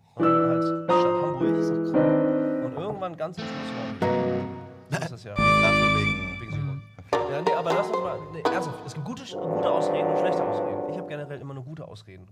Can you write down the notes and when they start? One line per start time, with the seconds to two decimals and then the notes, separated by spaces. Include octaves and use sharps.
0.19 E3 D5 E6
0.88 F3 C5 A#5 D#6
1.40 E3 G#3
1.94 D#3 C4 D4 B4 D#5
3.39 A3 C4
4.02 G2 C3 F#3 A#3 B4 D#5 A#5
5.38 G#1 D5 D6
7.13 F#3 A#4 D5
7.47 A#4
7.70 F#3 G#3
7.93 C5
8.45 B3 E4 B4
9.31 G#1 G2 D3 F3 F#3